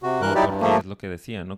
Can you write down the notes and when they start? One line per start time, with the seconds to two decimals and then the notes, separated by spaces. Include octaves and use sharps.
0.03 C3 F#4
0.22 G2 E3 A#4 F#6
0.35 F#3 G3 D#4 E4 G4 D5
0.48 G2
0.61 F3 A3 A#3